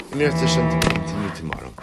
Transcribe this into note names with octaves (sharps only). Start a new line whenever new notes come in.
D#2 E3